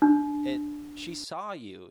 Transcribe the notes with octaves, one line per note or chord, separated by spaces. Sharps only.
D4